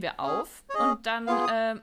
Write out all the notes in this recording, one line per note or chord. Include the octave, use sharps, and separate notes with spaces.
C#4 G#4
C#5
C#4 G#4 D#5
B3 F4 G#4 F5
D#6